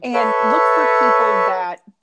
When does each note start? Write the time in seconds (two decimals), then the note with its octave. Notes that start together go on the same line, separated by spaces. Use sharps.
0.14 A4 B4 C#5 E5